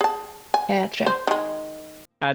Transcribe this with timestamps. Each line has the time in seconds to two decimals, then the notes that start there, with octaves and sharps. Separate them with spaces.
0.01 G#4 A5
0.54 G#5
1.06 C5
1.27 D#3 G#3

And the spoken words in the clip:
Eh, tror jag. Ja,